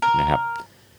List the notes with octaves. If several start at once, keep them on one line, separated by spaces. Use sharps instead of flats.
A#4